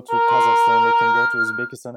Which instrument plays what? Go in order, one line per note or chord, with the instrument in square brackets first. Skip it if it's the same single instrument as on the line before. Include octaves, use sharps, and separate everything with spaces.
[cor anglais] A#4
[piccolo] C6
F6
F6